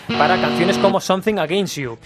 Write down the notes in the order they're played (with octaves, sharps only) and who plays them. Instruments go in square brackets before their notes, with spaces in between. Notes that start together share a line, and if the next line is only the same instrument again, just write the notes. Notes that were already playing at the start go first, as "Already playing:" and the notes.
[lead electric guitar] A#3 F#4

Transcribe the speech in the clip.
para canciones como Something Against You.